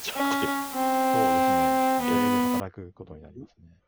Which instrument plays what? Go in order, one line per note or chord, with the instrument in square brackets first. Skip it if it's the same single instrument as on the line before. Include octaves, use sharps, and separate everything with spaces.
[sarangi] C#4
C4
B3